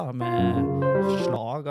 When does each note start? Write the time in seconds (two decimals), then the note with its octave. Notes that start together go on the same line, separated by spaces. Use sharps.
0.21 F4
0.38 F#2
0.56 C#3
0.82 C5
0.95 G3
1.20 F3